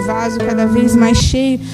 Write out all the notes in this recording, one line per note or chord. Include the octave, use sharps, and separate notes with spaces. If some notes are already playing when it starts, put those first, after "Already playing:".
Already playing: B4
A3 B4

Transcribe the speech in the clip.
vaso cada vez mais cheio